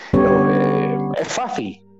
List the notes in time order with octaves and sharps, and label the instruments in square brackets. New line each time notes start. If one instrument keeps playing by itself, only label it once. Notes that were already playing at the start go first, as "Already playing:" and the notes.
[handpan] D3 G3 B3 C#4 G4 C#5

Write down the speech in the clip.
Eh, ¿Es fácil?